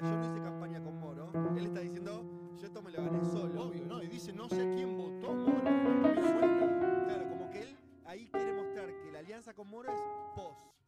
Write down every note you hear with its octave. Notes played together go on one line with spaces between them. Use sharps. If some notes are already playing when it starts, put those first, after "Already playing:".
Already playing: E3
E3
F3
F3
E3
F3
F#3
B3
C4
C#4
B3
D#4
F4
E4
F4
F4
F#4
G4
G#4